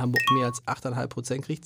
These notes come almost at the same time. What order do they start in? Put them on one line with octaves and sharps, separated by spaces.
A#6 E7 D#7 C#6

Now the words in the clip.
Hamburg mehr als 8,5 Prozent kriegt.